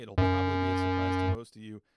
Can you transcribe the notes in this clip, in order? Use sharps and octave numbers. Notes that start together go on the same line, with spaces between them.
F#2